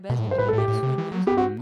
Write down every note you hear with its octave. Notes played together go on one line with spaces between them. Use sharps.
B2
A2
G2
C5
A2 B4
A4
A2
G4
A2
C3
E3
F#3
B3 G4
C4 F#4